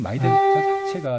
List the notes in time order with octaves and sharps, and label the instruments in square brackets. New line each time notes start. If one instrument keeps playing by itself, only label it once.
[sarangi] G4